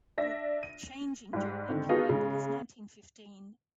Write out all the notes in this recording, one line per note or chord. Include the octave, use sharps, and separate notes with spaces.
D4 E5 A#6
D#7
G#2 G3
D3 D#3 C4
B3 D#4 F4 F#4 G#4 A4
C#3 G#3